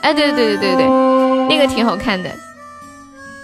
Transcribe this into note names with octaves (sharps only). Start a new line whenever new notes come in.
D4
C4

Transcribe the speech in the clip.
哎，对对对对对对，那个挺好看的。